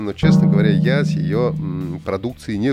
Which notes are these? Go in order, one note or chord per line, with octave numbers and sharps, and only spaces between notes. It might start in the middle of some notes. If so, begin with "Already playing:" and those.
D#3 F#3 G#3